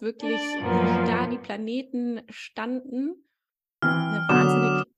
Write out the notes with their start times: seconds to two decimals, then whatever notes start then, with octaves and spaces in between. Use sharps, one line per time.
0.21 D4 D5
0.61 F#2 A#2 F3 A#3 B3
3.82 E3 C4 F6
4.29 D3 F#3 B3 D6 D#6 E7